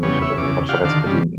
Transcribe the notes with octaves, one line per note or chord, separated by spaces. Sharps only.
E2 C#3 G3 B3 C#5
C#5 E5
E2 C#3 D6
F4 G4 D5 F5 F#5
D3 D#3 F4 A5 C6 D6
G2 C#3 G3